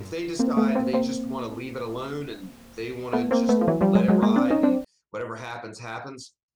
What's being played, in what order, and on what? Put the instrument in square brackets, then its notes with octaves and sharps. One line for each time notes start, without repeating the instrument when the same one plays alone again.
[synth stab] A#3 C4
A3 B3
A#3 C4
A#3 C4
A3 B3
A#3 C4
A3 B3
F3
E3 F#3
F3 G3
F#3 G#3
F#3 G#3
G#3 A#3
C4 D4
C#4 D#4
C4 D4